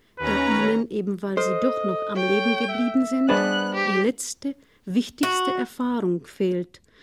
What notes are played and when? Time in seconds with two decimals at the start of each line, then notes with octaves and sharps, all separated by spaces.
0.19 D#2 C#4 B4 A#5
1.37 A4 C5 D#5
2.16 C#5 G5
2.69 E5
3.29 G3 B3 D4 G#4 B4 C5 F#6
3.75 G4
5.23 F#4